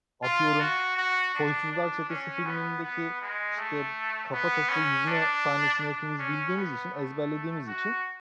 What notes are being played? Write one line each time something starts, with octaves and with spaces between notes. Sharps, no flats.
F4
F#4
F#4
D4
D4
C#4
B3
B3
G#3
A3
B3
C#4
D4
D4
C#4
B3
A3
F#4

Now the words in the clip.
atıyorum Soysuzlar Çetesi filmindeki işte kafatası yüzme sahnesini hepimiz bildiğimiz için ezberlediğimiz için